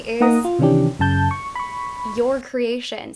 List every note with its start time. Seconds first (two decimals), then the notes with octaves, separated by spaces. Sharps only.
0.20 A#3 D#4 F#5 A#5 D#6
0.45 F4
0.59 C3 D#3 E3 C#4 D4 G4
0.99 F#2 C#3 A5 G6
1.31 C#6
1.55 B5 C#6